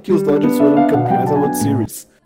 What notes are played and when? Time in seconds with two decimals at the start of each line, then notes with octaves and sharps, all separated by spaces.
0.10 G3
0.27 D4
0.43 B3
0.60 D4 E5
0.77 B3 F5
0.94 B2 F#5
1.05 F#5
1.10 F#3 G5
1.27 D4 A5
1.36 G#5
1.44 B3
1.61 A2